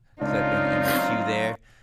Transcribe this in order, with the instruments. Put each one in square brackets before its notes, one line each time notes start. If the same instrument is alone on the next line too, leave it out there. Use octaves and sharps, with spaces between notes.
[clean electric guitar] C#2 [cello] C4 D#4 [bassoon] D4 [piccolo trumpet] F4
[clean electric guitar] F#3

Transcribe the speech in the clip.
clip in, in the queue there.